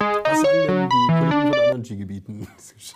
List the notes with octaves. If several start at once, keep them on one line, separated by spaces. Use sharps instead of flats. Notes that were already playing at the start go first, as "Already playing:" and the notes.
G#3
D#4
C#5
F#3
B5
E3
D4
D5